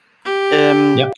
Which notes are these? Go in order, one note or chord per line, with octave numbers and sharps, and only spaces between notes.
G4